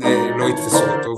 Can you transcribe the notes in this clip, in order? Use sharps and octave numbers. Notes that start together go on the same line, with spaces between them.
G#3 B3 D#4 F#4 D5
D#3 E3 C#5 A5
D3 E3 D4 A#4 C5 D5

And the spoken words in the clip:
אה, לא יתפסו אותו